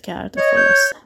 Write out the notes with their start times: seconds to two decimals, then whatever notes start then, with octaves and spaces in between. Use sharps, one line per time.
0.37 C#5 D#5
0.56 G6